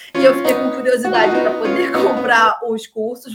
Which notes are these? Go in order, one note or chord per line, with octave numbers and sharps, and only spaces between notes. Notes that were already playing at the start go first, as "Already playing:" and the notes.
C#4 F4
B3 D#4
F#4
F4
D#4 F#4
B3 D#4
C#4 F4
B3 D#4
B3